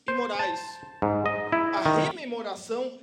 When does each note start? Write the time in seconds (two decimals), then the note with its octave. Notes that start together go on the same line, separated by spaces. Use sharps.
0.08 C5
0.39 A5
1.02 G#2
1.26 D#5
1.52 E4
1.86 D#3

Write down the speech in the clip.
e morais. A rememoração